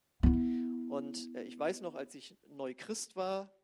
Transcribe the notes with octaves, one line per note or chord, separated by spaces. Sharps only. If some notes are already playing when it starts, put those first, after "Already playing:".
B3 E4